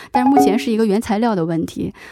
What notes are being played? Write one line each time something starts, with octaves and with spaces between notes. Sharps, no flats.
G#5
G#5
C#4 G#4 F#5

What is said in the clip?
但是目前是一个原材料的问题，